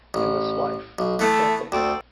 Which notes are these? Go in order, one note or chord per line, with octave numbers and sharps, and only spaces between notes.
A1
B1
E3 A3 B3
D2 C4 A4 D5